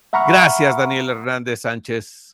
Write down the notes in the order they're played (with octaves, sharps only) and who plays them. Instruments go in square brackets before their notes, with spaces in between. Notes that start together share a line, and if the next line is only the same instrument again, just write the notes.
[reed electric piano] E5 F#5 A#5 B5 C#6 F6